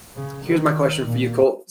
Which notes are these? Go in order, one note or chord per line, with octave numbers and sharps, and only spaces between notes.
C#3
D#3
A#2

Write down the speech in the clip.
here's my question for you, Colt.